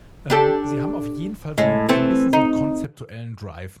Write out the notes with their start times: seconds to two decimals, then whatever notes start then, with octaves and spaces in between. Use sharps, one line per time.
0.30 D4 G4 A4
1.58 A2 G#3
1.89 E3 A3 C4
2.33 D#4